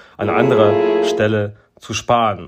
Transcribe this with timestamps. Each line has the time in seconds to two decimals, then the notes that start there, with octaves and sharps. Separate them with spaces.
0.22 F#2 A3 A#3 E4 F4 G#4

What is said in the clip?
an anderer Stelle zu sparen.